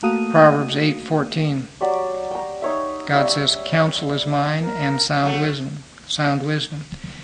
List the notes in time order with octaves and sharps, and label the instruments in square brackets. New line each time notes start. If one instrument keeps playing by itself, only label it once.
[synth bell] A3 A#3 F#4 F5 D#6 D#7
[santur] F#3 G4 D5
G5 A#5
D#4 C#5 E5
G3 E5 G5
[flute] A#4
[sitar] F#3 A3 [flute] F#5